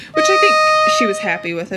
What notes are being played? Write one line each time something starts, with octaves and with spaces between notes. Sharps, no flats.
D#5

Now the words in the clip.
Which I think she was happy with it.